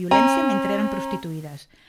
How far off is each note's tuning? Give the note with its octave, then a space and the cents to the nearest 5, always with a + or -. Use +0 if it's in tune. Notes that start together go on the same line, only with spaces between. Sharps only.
C#4 -45 G5 +45 A#5 +0